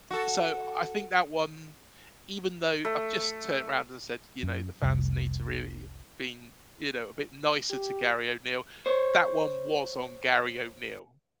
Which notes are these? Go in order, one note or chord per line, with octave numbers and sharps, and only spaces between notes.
F#4 A4
A3
F#2
F1 C2
G4
C5 C#5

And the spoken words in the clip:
so I think that one, even though I've just turned around and said, you know, the fans need to really been, you know, a bit nicer to Gary O'Neill. That one was on Gary O'Neill.